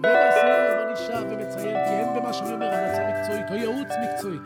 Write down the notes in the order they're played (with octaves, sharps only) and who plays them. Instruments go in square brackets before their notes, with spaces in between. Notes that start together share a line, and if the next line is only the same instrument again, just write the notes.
[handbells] B4 E5
D5 F#5
B4
A4 D5
B4 E5
E5
D5 F#5
D5 F#5
E5 A5
E5 A5
E5 A5
D5 F#5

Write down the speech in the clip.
ובסיום אני שב ומציין כי אין במה שאני אומר המלצה מקצועית או ייעוץ מקצועי.